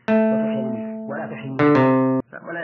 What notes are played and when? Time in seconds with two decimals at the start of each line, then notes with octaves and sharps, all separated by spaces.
0.08 A3
1.59 D3
1.75 C3